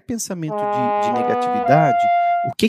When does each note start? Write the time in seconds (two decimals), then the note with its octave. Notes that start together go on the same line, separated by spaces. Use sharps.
0.50 G#3
1.13 B3
1.65 F5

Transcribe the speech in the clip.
pensamento de, de negatividade, o que,